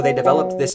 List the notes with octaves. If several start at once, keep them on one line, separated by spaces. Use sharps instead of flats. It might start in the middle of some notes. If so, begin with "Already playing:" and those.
Already playing: B3
F#3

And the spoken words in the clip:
they developed this